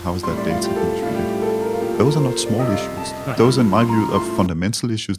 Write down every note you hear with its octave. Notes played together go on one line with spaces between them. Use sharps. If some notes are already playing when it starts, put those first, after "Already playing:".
Already playing: F3
A2 G3 C6
D5
F4
G4
A4
A2 G3 F4
G4
G4
A4
A#4
F4
A#2 F3 G4
A4
A#4
C5
D5
F2 C3 G3 D#5
F5
A5
G2 F3
C6
A#5
A2 F3 C6